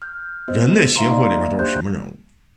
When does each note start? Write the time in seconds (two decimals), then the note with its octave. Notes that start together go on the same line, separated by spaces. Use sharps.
0.02 F6 G6
0.48 B3 F#4 C5 D#5
0.96 D#4 E5 F5 A#5 C6
1.11 A#3 D5 D#5 F5
1.59 D4 G4 C5 C6 F#6 G6